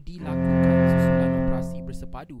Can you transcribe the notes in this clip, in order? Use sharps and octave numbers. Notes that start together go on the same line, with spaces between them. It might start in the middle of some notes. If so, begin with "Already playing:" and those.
F2 C3